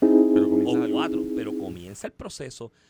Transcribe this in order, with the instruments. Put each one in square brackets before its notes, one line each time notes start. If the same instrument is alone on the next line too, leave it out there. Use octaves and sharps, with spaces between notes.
[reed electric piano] C4 D#4 E4 G#4